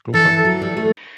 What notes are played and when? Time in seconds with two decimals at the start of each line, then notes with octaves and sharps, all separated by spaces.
0.14 E3 A4
0.45 F#3
0.62 G3
0.77 A3